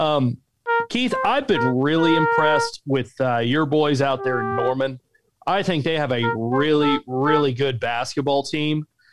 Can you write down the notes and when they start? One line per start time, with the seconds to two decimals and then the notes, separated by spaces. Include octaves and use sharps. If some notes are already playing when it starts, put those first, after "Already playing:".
0.67 A#4
1.12 C5
1.55 A#4
1.99 A#4
4.19 G4
6.23 A#4
6.53 C5
6.82 A4
7.26 A4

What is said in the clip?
Um, Keith, I've been really impressed with uh, your boys out there in Norman. I think they have a really, really good basketball team.